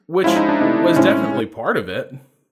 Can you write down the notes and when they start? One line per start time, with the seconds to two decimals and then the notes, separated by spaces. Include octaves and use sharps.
0.24 F3 G#3 C#4 E4 F4
0.36 D#4
0.49 D4
0.60 C3 E3 A3 D#4
0.96 A2 E3 G#3 C4 C#4 E4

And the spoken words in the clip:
which was definitely part of it.